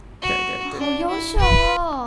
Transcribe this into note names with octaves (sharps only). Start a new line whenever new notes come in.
F#4
D4
E4
B4